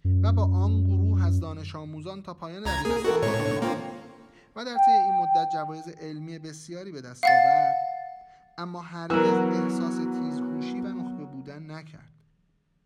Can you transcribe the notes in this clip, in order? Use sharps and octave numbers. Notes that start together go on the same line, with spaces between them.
F#2
C#2 A#5 G#6
A#3 G#4 A#4
C4 F#4 A4 A#4
A2 C3 G#3 B3 C#5
D3
A#3 C4 F4
G5
F5 F#5 A6
E3 F#3 B3 F#4 A#4 E6